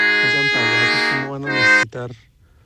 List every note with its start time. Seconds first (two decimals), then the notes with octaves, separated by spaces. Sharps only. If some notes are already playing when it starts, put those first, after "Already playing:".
Already playing: G#3 D#4 F#4 G#4
0.53 A#3 D#4 F#4
1.45 G#3 D#4 F#4 C5